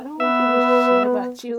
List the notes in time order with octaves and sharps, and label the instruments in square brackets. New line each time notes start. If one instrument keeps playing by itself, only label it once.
[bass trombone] B3 [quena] B4 [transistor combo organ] E5